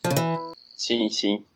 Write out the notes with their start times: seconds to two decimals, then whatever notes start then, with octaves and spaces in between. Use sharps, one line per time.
0.04 F3
0.10 C#3
0.16 E3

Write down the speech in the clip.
Sim, sim.